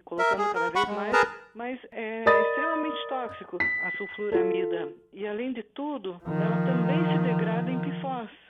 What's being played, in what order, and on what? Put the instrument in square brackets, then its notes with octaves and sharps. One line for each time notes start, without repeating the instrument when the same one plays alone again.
[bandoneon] A#4 E5
G#4
A#4
F#5 B5 C#6
G#3
G#4 A#4 B4 A5 A#5
[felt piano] A#4 D5 D#5 B5 D#6 A6
B6
F4 A4
[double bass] D#3 F3